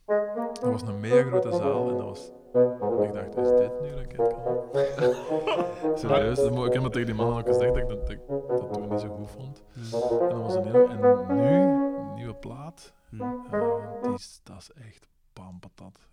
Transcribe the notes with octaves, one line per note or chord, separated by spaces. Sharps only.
G#3
A#3
B3
B3
F#3
F3
C#3
B2
B2
G#2
A#2
G#2
B2
A#2
B2
C#3
B2
D#3
F3
D#3
C#3
C#3
B2
A#2
B2
C#3
B2
G#2
G#2
A#2
B2
A#2
F3
F#3
B3
B3
C#4
B3
G#3
A#3
B3